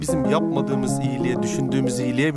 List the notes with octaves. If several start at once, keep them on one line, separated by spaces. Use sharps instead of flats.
C4
G#3
E3
G#3
G#3
C#3
C#3
F3
G#3
F3
G#3
B3
D4